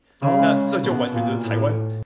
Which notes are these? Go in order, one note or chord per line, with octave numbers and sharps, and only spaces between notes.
C#3
B2
A#2
A2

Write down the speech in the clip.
哦，那这就完全就是台湾